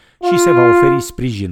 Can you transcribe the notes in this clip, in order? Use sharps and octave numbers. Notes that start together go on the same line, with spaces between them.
F4